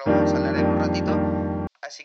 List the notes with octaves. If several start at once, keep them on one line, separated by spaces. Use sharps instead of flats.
F2 D#3 G3 A#3 D4
F2 D#3 G3 A#3 D4
F2 D#3 G3 A#3 D4